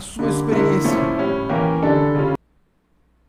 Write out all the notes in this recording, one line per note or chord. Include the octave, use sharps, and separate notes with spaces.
D3 G3 A#3
D3 A3 E4 A#4
A#2 F3 A3 C#4 E4
A2 G3 C#4
E3 A#3 C#4 G4 A#4
D3 G3 D4 A4
C#3 G3 C#4 F4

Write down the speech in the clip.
sua experiência.